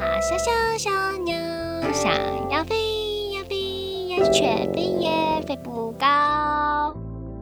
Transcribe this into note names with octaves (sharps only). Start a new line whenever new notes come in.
E5
C#3 D4 G4 A4
F#1 G4 E5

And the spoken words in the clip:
小小小鸟，想要飞呀飞呀，却飞也飞不高。